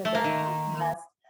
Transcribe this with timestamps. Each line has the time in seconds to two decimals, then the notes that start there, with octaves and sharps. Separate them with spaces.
0.05 A3
0.15 A#3
0.24 D#3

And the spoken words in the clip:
of this podcast,